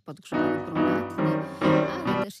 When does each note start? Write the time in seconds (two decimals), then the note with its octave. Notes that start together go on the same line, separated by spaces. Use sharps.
0.32 G2 E3 B3 D#4 F#4
0.75 G2 E3 B3 D#4 F#4
1.18 F#2 D#3 G3 C4
1.61 F#2 D#3 G3 C4
2.05 B2 G3